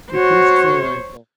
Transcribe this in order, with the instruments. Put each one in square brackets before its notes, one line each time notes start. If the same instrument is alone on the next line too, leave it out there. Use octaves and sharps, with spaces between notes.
[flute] F#4 [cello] C5 C#5